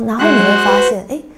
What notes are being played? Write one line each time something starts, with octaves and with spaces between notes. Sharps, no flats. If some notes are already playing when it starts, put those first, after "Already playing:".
G#3 F#4 C5 F#6
B4